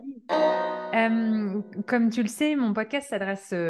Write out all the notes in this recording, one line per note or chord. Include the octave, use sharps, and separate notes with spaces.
F3 F#3 B3 D#4